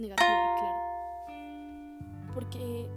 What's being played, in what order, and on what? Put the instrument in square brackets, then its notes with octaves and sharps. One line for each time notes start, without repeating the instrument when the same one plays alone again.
[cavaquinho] F4 A#5